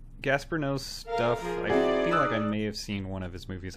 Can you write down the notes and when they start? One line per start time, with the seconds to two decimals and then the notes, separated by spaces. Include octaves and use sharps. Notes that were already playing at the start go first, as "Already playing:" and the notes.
1.07 A4 A#4 F5
1.40 F3 G#4 A#4
1.70 C4 D#4 E4 F#4 G#4 D5
2.11 D#6 E6 F#6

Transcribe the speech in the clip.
Gaspar Noé's stuff. I feel like I may have seen one of his movies.